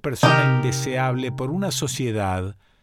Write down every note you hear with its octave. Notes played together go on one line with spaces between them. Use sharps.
C3 D#4 G4 A#4